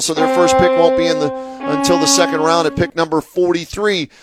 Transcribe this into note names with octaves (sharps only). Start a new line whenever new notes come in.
C4
C#4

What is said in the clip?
So their first pick won't be in the until the second round at pick number 43.